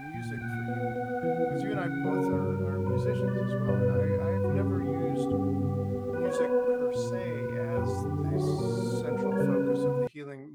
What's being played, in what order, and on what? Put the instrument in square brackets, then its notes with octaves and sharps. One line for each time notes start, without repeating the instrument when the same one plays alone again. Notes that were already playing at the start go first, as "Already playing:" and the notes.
Already playing: [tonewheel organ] G5
A#2
A#2 F#5
B3
B3
E3 F#5
C#3
C#3
F#3 A#4
G2
F#3
B2 B4
G3
D5
B2
G2 B4
G2
G2
F#4
C#3 G4
B3
C#3
G2 G4
B3
B3
B3 B4
C#5
B3 B4
B3
A#2
A#2
A#2
F#2 G4
D3
E4
F#3
F#4
G4
A#2 A#4
B3
G3
C#5
C#3 B4
B3